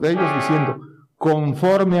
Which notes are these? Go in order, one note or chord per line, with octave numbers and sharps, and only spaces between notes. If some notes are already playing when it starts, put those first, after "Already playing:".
A3 C#4 D4 G4 G#4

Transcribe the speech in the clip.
de ellos diciendo, conforme